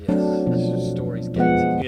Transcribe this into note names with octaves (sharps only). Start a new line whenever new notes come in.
F#3 A3 C4 D4
B2 F3
F3 G#3 B3 F#5